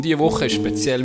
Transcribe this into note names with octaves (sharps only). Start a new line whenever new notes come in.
A3
G#2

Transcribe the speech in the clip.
Diese Woche ist speziell.